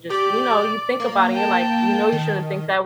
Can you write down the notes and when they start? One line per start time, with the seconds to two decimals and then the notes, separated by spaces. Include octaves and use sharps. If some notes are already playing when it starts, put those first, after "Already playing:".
0.10 G4 D5
1.00 A#3
1.33 G5 A5
2.12 D#3